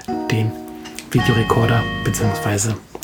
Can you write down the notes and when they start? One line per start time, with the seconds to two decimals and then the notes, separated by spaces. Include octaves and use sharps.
0.08 A#3 D#4 F#4
1.18 G#1 F#2 F#5 G#5 C#6 A#6 G7
1.62 A#2
2.21 D#3 F4 A#4